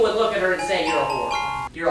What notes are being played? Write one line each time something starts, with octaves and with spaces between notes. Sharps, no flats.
G#5
G#5 A#5 C6 F7
A5
G#5 C#6 F6 C7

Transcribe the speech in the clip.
would look at her and say, You're a whore. You're